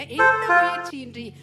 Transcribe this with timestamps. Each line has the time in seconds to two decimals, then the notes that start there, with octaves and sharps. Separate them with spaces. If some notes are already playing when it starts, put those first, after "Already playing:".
0.18 A4 C5
0.49 F4